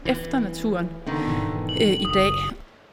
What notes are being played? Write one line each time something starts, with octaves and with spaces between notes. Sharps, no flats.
E3
D3 D#3 B3
G#2 B2 E3
F#7
F#1 D#6